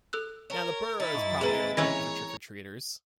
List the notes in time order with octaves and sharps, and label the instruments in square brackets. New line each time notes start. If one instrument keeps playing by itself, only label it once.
[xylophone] A4 E6 F#6
[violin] A#4 [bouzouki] C#5
[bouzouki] D#4 [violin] E4 A6
[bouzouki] G#3 A#3 C4 [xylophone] G#4 B4 A#5
[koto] E3 C#4 B4 [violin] C#5 A#5 [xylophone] D#5 A#6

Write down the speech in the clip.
Now the Burrow burrow's probably oh. open for trick or treaters.